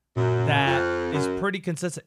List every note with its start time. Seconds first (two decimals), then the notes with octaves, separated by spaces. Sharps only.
0.16 F#2 A#2
0.65 F2
1.13 F#2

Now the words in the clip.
that is pretty consistent.